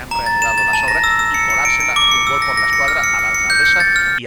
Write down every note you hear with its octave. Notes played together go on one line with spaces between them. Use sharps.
A#5
A6
E7
A6
A5
A#6
E6
E6
C#7
C#7
D7
D7
D6
C#7
E6
A#6
A#6
C#7
F6
C#7
C#7
C#7
G6
C#7
A6
F6